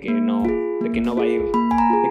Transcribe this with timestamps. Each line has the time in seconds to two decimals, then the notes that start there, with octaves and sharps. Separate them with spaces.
0.08 A#3
0.45 F4 G#4
0.81 A#3
1.17 F4 G#4
1.54 A#3 B5
1.71 G#5
1.78 A#5
1.90 F4 G#4